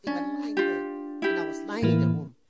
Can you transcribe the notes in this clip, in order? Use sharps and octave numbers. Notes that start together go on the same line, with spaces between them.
C#4 D4
F4 G4
E4 G4
A2 E3 A#3